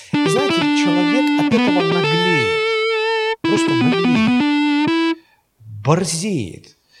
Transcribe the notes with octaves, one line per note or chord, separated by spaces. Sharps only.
D4
G4
G4
E4
D4
A3
B3
D4
G4
G4
A4
E4
E4
E4
B3
G4
B3
A3
B3
D4
E4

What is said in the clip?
И знаете, человек от этого наглеет, просто наглеет, борзеет,